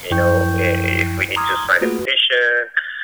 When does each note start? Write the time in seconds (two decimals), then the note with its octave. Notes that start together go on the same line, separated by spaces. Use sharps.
0.11 F#2 F3 E4 G5 C#6 G6
1.36 A#5 C6 D6 D#6 F6 G#6
1.81 A3 A#3 F4 F#4 G#4 B4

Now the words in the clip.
You know, if we need to sign a petition